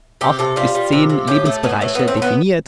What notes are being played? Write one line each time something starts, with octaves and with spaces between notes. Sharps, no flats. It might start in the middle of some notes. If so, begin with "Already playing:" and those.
C3 G4
C3 A4
G3 F4
G3
C3
C3
A2 G4
A3 A4
A2 B3
E3 A3
A2 B3
C4
A3
B3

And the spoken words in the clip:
acht bis zehn Lebensbereiche definiert.